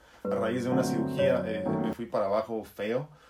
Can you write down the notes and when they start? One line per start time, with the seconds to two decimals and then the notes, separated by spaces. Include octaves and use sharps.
0.25 G2 B4
0.71 D3 F#3 A3 C4
1.18 F#2 C#5
1.66 D#3 F#3 A3 C#4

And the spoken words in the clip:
A raíz de una cirugía eh, me fui para abajo feo